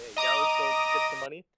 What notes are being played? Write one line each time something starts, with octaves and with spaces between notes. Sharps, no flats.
D#5 A#5 D6 D#6